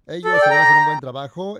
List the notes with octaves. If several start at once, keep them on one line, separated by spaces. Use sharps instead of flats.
A4
D5
G5
A#5